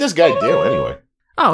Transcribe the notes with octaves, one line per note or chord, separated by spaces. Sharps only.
C#5
C5
C#5
E5
C#5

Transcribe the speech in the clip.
this guy do anyway? Oh,